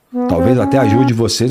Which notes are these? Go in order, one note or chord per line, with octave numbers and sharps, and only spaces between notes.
B3
C#4
C4
C#4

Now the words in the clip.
talvez até ajude vocês.